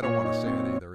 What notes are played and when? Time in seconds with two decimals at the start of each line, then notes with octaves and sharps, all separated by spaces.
0.02 A#2 C#5
0.24 D#4
0.46 C4